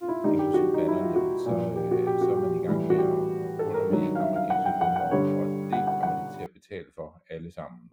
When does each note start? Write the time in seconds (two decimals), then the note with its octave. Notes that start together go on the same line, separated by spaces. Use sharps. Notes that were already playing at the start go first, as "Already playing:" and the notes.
Already playing: F4
0.08 E4
0.24 G2 D#3 G3 D#4
0.39 G4
0.54 F#4
0.74 D#4
0.88 E4
1.01 F4
1.16 F#4
1.46 A#2 F3
1.76 G4
1.91 F#4
2.07 G4
2.21 F#4
2.37 G4
2.68 A2 E3 G3
2.90 F#4
2.98 G4
3.59 A4
3.74 A#4
3.90 G2 D#3 F#3
4.15 F5
4.20 E5
4.36 F5
4.50 F#5
4.65 G5
4.81 F#5
4.96 F#5
5.11 G2 D3 G3 C#5
5.73 F#5
5.87 F#5
6.03 F#5